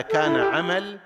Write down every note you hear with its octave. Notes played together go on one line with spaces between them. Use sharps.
A4
E4
G4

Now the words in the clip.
كان عمل